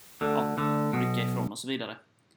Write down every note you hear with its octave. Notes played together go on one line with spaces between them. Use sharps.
D2 D3
D2 D3
B1 B2